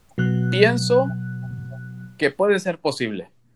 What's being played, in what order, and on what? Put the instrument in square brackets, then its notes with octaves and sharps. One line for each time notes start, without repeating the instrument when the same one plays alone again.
[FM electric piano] B2 F#3 F#6